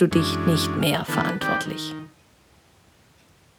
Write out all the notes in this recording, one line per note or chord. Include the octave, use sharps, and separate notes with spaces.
F#2 E3 G#3 C#4 D4
F5
D3 E3 B3 A4 B4
D#3 C4 G4 B4 D5 G5
D#3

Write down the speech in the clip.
du dich nicht mehr verantwortlich?